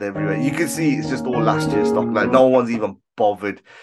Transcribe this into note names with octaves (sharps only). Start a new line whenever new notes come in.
D#3 C#5
A#3 C#4
D#3
A#3 C#4
D#3 C#5
A#4
A#3 C#4
G#4
A#2
F#3 B3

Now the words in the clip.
everywhere. You can see it's just all last year's stock. Like no one's even bothered